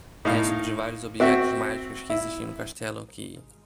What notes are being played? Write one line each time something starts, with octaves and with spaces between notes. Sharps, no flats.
A2 D#4 F5
C4 F#4 E5 G5 C#6
E4